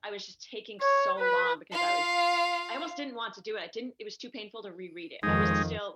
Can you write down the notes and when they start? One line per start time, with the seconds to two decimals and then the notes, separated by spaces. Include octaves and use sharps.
0.81 C#5
1.19 B4
1.72 F4 F5
5.23 F2 D#3 G#3 D#4